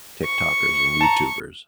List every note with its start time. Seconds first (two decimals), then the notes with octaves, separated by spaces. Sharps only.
0.25 C#6
1.01 A5 A#5